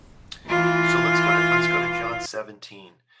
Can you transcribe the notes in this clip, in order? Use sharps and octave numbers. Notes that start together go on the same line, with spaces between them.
E3 F4